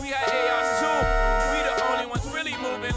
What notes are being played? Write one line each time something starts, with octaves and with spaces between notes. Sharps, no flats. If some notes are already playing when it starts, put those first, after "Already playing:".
A#4 E5 F#5 A#5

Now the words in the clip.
we had ARs too. We the only ones really moving